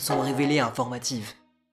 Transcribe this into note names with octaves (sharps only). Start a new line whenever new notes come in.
F#3 D#4 G#4